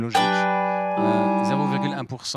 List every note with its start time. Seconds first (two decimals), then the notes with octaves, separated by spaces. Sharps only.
0.15 F#3 D4 G4 B4 G5 G#5
0.97 G3 D#4 E4 G4